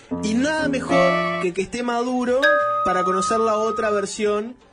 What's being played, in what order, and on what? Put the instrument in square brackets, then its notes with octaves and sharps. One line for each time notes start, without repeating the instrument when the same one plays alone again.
[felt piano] F2
E2 C#4
[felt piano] F3 F4 [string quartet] D5 E5 C#6
[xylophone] D5 G6 G#6 [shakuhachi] D#6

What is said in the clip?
y nada mejor que que esté Maduro para conocer la otra versión